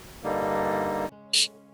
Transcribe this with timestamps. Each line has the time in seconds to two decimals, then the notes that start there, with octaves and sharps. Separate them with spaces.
0.23 G2 D3 G3 A#3 D#4